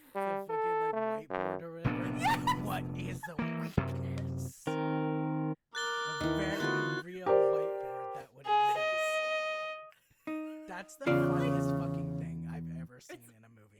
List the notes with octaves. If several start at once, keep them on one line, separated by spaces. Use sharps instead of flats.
G3
A4
A3
F#2
F1 A#2 B3 D4
E3 A#3
F#2 C3
D#3 C4 A#4
A#4 D6 F#6 A6 G7
D#2 D#3 E3
D3 B3 F4 F#4 C5 F#6 A6
G4 A#4 C5 D5
G#4
D#5
D#4
E2 C#3 F4 D5